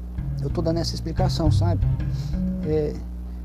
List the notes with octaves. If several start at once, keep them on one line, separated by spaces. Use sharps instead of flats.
C#3
A#2
C3
G2
C3
D3
F#3
G1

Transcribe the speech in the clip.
eu estou dando essa explicação, sabe? É,